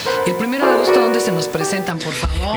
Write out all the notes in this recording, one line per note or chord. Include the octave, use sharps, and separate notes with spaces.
A#4 C5 F#5 B5
E4 F#4 G#4 A4 C5 D5
F#4 A#4 B4 D5
G4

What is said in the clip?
El primero de agosto, ¿dónde se nos presentan, por favor?